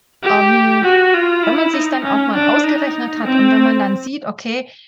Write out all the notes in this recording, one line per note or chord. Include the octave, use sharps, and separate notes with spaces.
G4
F#4
F4
E4
D#4
C#4
D4
D#4
C4